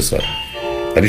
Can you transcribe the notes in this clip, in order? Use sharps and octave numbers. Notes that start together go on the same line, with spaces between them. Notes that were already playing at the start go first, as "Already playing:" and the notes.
A5 F7 G7
F4 G#4 A#4 D5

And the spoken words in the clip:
سال. ولی